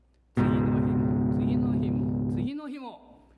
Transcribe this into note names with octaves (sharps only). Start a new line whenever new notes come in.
C#2 G#2 B2